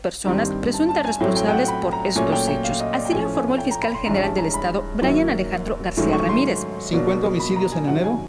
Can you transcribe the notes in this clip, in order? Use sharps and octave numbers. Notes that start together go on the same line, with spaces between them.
G2 D#3 G3 C4 A#5
A5
A5
G#5
A2 F#3 A3 C4 G5
G5
G5
F#5
B5
A#5
A#2 F#3 A3 C#4 G#5
G5
G5
F5
D#5
D5
G5
A2 F3 A3 C#4 G#5
G#5
G5
A#5
B5
C6
G2 E3 G#3 C#4 A#5
A5
A#5
B5
F#2 D#3 F#3 A#3
G#2 D#3 F#3 A3 C#4
C#6
C6
B2 F#3 A#3 D4
B5
A#5
G#5
C3 D#3 F#3 F#5
G#5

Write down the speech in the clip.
personas presuntas responsables por estos hechos. Así lo informó el fiscal general del Estado, Brian Alejandro García Ramírez. 50 homicidios en enero,